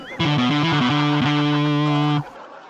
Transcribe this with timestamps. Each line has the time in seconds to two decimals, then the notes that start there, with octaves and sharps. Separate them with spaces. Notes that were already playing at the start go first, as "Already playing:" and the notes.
0.20 E3
0.25 D3
0.38 B2
0.51 D3
0.63 E3
0.72 D3
0.81 B2
0.90 D3
1.21 B2
1.25 D3